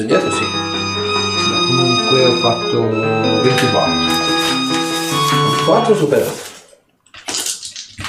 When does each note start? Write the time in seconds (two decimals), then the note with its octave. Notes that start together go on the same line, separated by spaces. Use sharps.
0.11 E3 E6
0.33 G2
0.43 D#6
0.54 E3
0.74 G2 D#6
0.95 G#3
1.05 D#6
1.16 G2
1.36 F3
1.57 F3
1.78 F4
1.98 A3
2.19 F3
2.41 F3
2.61 G#3
2.82 D#4
2.93 E6
3.03 D#3
3.24 B3 D#6
3.45 D#3
3.65 D#3
3.86 E2
4.07 E3
4.28 E3
4.48 C3
4.70 E3
4.91 E3
5.11 D3 C#6
5.32 D3
5.53 D3
5.74 A3